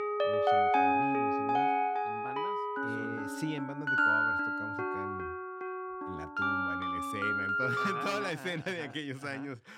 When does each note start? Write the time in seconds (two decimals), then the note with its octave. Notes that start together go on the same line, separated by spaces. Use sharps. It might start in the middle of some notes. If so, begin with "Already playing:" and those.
Already playing: G#4
0.20 D5
0.33 G#4
0.47 F#5
0.74 C#4 G#5
1.15 G#4
1.49 G#5
1.55 G#4 F#5
1.95 G#4 G#5
2.36 G#4 B5
2.76 C#4 F#6
3.18 D4
3.58 D4
3.87 F#6
3.98 D4 F6
4.39 D4
4.79 F#4
5.20 F#4
5.61 F#4
6.01 D4
6.37 F6
6.42 C#4 D6
6.82 C#4 D6
7.22 G#4 F6
7.49 F6
7.63 G#4
7.77 D6
8.03 C#4